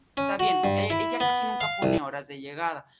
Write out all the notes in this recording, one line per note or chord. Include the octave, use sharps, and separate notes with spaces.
C#4
F#4
G2
E4
B3
F5
C2